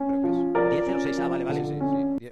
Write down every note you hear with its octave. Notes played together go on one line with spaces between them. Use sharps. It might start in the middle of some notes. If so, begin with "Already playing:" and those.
Already playing: C#4
F3
F3 A#4 D5
C#4
F3
D3
C#4